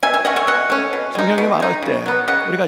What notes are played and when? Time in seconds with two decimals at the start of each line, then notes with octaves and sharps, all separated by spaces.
0.03 B2 E5 G#5
0.14 E5 G#5
0.25 A3 C#4 D#5 F#5
0.36 C#5 E5
0.47 B2 D#5 F#5
0.70 A3 C#4
0.93 B2
1.15 G#3 D#4
1.38 B2
1.60 G#3 D#4
1.82 C#3
2.06 F#3 B3
2.28 C#3 D#5 F#5